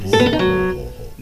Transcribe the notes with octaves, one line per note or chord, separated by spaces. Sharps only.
A4
B3
A4
D#4
F#3